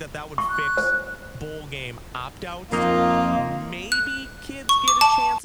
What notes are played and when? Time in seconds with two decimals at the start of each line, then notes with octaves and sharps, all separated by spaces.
0.38 C#6
0.50 F#6
0.77 C5
2.73 F2 A#3 D#4 F4
3.92 F#6
4.69 C#6
4.88 D6
5.01 A5